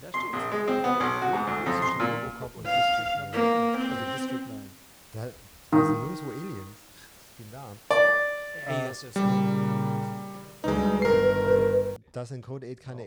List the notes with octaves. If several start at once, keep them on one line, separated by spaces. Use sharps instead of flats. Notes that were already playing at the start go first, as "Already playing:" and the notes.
C6
A#1
G#3
C4
B3
B1
F#4
G#2
D2
F2
C6
A#2
F5
A#3
C4
D#3
D5
A#2 C#3 G3
D2 G3 G#3 D#4 B4
G1 D#3 A#4 C7